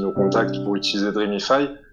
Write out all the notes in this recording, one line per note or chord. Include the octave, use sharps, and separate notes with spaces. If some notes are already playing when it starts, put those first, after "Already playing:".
Already playing: E6
C3 G3 D4